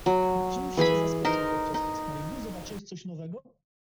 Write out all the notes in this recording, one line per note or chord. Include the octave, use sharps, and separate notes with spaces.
F#3
E3 G#4 G#5 B5
D#4 A#4 C5
D#4